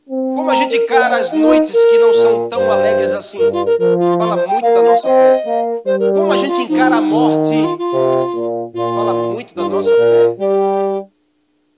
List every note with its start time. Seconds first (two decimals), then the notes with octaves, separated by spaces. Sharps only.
0.08 C4
0.49 A#5
0.70 A#4
0.91 A#3 A#4
1.01 D#5
1.11 C5
1.31 D#4 D#5
1.46 F4
1.73 A#4
2.14 A#2
2.55 G2 C5
3.38 G2 A#4
3.52 F4
3.66 A#4
3.79 F3 A#4
3.99 F4
4.20 F4
4.35 C5
4.48 G5
4.62 A#3 F5
4.83 F5
5.03 C4 D#5
5.44 A#3
5.86 G3 C5
5.99 A#4
6.13 G4
6.27 F4
6.47 F4
6.68 F3 D#4
7.10 D#3
7.51 D#4
7.64 F4
7.78 F4
7.92 C3
8.33 A#2
8.74 A#2 F4
9.57 G2 F4
9.71 G4
9.84 A#4
9.97 A#2
10.39 G3 G4